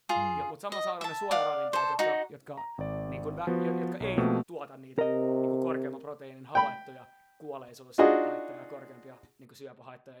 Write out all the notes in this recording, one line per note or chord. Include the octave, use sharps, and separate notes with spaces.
F4 G#4
D#5
E5 A5
D5 F5 F#5
A4 C5
D#4 F#4
A#5
G#1 D5
F3 B3 F#4
B1 C#5
B2 F3 A3 A#3 C4 G4
C3 A#4 D#5
G5 B5
D4 D#4 F4 F#4 G#4 D#5